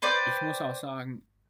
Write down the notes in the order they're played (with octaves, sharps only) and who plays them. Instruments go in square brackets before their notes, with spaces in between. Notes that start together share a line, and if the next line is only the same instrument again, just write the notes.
[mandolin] B4 C5 D5 G5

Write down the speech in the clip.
ich muss auch sagen,